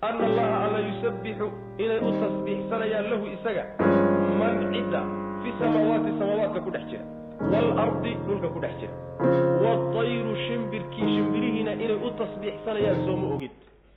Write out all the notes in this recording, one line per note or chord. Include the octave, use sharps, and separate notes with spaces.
A#2 G3 C#4 G4
D#3 G3 C4 D#4
G2 F3 G#3 C#4 G#4
D#3 A#3 D#4 A#4
F2 C3 D#3 G#3 C#4
C#3 F3 C4
G#2 D#3 G#3 D#4
F2 C3 D#3